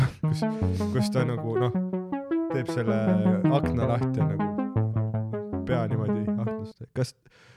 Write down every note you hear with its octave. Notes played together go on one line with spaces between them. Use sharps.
D#3
A3
F#2
G#3
G#3
D#3
D#3
F#4
F#3
F#3
C#4
E4
E3
E3
G#3
F#3
F#3
D#3
E2
C3
C3
D#3
G#3
C4
A2
A2
A2
G#3
F#2
E3
C3
G#3
G#3
A3